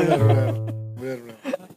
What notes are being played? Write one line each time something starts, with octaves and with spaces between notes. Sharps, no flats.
A2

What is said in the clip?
benar, benar. Benar, benar.